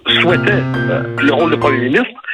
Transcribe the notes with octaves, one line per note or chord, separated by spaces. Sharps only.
A#2
C3 F6
C3
A#2 G6
A#2
A#2 F6
A#2 D6
A#2 C6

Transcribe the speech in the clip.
souhaitaient le rôle de premier ministre.